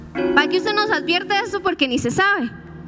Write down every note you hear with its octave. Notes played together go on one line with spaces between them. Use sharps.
C4 D4 D#4 F4 F#4 C#5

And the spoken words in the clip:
Para que usted nos advierte eso porque ni se sabe.